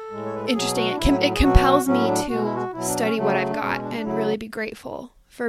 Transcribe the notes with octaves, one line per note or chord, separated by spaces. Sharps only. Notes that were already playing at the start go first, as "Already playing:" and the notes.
Already playing: A4
A2 G#3
C#5
B4
A4
B2 F#3 G#4
F#4
D4
A2 F#3 E4
G#4
B2 F#3 F#4
A2 F#3 C#4
D4
B2 G#3 F#4
E4
F#4
B2 F#3 E4
D4
C#4
C#3 F#3 A3
D4
B2 G#3 C#4
D4
D4
C#3 F#3 E4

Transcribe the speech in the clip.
interesting. It com- it compels me to study what I've got and really be grateful for